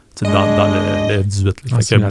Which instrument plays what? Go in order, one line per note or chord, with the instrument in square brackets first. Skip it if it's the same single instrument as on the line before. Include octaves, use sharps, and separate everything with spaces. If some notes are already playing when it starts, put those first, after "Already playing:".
[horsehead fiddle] G#3 D4 [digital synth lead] D#5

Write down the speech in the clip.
dans, dans le, F-18.